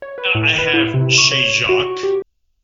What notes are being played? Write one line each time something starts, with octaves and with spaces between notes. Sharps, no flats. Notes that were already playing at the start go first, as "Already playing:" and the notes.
C#5
B4
A2
B4
E4
C3
C#6
C#5
D7
F#4
C#6
G4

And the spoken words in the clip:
uh, I have Chez Jacques.